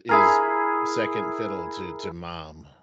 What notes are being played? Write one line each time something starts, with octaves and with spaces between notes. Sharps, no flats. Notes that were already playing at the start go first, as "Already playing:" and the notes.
E4 G#4 A#4